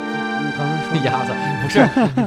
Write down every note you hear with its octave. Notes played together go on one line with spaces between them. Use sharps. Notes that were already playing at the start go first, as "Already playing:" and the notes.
Already playing: A3 D4 F4 A#4 G5
G3 A#3 D4 G4 A#4
D#3 G3 A#3 A5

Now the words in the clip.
你刚才说鸭子？不是，